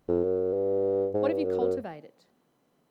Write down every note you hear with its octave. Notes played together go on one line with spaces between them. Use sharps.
F2
F#2
G2
G#2
G2
F#2
F#2